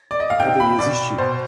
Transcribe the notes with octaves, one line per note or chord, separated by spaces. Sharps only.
D5
D#5
F5
C3 D#3 G5
B5
B2 D5
B2 C5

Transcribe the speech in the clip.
que poderia existir.